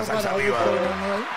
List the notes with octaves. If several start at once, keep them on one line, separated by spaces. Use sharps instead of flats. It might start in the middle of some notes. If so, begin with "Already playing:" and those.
D#5 E5 C#6
C6
F3 F#3 E4
F4 E5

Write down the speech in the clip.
aplauso salsa para viva. Víctor Manuel.